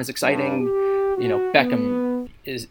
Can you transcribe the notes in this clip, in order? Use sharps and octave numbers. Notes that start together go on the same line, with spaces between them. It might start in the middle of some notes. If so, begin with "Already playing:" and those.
G2
G4
F#4
B3